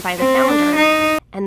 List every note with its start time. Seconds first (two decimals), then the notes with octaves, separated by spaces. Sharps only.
0.19 C4
0.48 D4
0.75 D#4